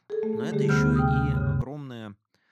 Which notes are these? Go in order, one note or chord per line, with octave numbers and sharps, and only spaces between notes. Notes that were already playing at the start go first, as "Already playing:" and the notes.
G#4 A4
A3
D3 G3 A3 G4 G#4
D2 C3 B3 F6 G6
G5 D#6
G2 C#3